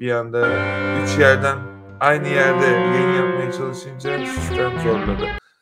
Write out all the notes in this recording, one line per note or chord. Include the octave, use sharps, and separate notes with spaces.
G2 G3 C4 D4 F6
F3 F#3
F#4
C4
E2
F#4
E3
G3
A1
G#4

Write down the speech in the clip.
bir anda 3 yerden aynı yerde yayın yapmaya çalışınca sistem zorladı.